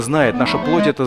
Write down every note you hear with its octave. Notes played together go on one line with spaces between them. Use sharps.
E3 D5
B3
E2 F3 A3 D#4 B5 C#6
B3 C5
G#3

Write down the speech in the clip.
знает, наша плоть это